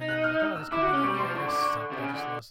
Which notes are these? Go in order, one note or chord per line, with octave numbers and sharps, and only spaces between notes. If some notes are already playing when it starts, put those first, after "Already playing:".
Already playing: D#4
F#6
F6
F6
E6
E4 D6
F#4
D6
C#4
G3 C#6
G3
C6
F3
D3 C#6
D3 D6
C#6
C3
C#3
D3